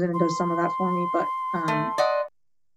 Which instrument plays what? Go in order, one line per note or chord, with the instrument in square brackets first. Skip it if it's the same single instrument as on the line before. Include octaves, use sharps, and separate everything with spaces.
[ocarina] C6
[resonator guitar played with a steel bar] A3
D5 D#5 F#5